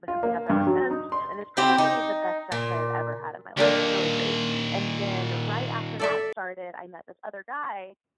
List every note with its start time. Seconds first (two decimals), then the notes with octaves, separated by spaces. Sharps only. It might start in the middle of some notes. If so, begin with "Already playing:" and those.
0.08 F4
0.23 A#3
0.50 G2
0.67 F#3
0.91 D#4
1.12 C6
1.57 C4 E4 G4 C5
1.78 D#4
2.52 A#2
3.57 A#2 D#3 A#3 D4 G4
6.00 A4 D5 E5